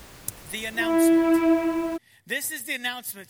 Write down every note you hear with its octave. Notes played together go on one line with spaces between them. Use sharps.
E4